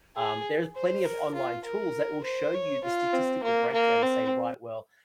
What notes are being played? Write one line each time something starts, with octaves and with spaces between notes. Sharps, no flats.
G#4
C5
A#4
F4
A#4
C5
C#5
F4
C4
A#3
A#3
C4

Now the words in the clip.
Um, there's plenty of online tools that will show you the statistical breakdown to say, right, well,